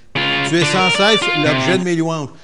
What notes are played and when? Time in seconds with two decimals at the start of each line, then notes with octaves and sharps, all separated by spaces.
0.16 C#3 F4
0.62 D3 D4
0.79 A#4
0.95 D5
1.22 F4
1.46 C3